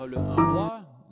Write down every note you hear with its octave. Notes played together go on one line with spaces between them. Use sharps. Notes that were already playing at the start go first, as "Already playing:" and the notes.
G1
E3 A#5 D6